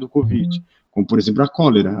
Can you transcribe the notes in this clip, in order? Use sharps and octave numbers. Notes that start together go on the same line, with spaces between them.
A2
G2
F3